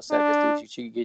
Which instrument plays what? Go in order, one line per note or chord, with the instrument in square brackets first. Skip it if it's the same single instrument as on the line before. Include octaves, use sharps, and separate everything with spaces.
[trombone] D4